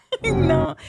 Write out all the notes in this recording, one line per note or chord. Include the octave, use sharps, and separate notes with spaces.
F#1 F2 C3 F#3 C#4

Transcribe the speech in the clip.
no.